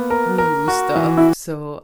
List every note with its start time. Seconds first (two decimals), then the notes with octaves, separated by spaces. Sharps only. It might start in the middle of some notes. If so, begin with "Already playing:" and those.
Already playing: A#3 B3
0.10 A#4
0.38 A#4
0.68 F#4
0.96 E3
1.17 E4